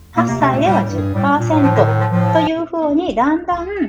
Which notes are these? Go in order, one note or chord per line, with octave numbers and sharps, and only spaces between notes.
A#2 A#3
C3 A#3
C3 A3
A#2 A3
A2 G3
G2
A2 G3
A#2
A2
F3
D3
D#3
F3
A2 F3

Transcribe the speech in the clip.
歳では10% というふうにだんだん